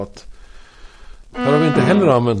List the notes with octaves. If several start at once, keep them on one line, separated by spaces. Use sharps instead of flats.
B3
G#2 F#3 G3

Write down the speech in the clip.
att här har vi inte heller använt